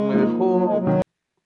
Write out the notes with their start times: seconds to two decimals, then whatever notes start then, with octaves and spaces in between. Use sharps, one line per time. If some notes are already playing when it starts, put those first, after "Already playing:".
Already playing: G#3
0.14 F3 A#3 D#4
0.51 F#3
0.64 G#3
0.78 F#3
0.87 D#3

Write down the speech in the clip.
Me dejó.